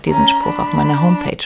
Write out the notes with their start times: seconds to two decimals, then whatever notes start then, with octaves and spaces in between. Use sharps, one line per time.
0.09 C#4 A#5
0.43 D4 B5